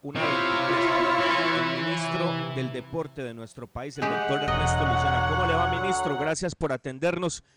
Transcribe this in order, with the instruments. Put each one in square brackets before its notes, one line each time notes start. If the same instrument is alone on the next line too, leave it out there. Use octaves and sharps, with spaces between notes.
[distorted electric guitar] C3 [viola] E4 C#5 [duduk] F4
[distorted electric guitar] E3
[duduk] C3
[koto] G#3 G4 [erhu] F#5
[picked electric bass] E1 [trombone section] D3 F#3 [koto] D#5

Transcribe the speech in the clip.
Una 23. El ministro del Deporte de nuestro país, el doctor Ernesto Lucena. ¿Cómo le va, ministro? Gracias por atendernos.